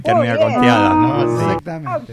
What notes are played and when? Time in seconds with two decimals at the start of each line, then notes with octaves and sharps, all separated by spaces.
0.53 B3
0.74 D#4
1.11 A#2
1.37 E3